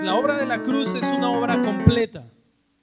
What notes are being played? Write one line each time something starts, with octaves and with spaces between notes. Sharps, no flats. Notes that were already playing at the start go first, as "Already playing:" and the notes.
Already playing: D#4
A3
A#2
A#2
A3
A3
F#3
F#3 C#4
F#3
A#2
F#3
B3
F#3 C4
A3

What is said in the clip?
La obra de la cruz es una obra completa.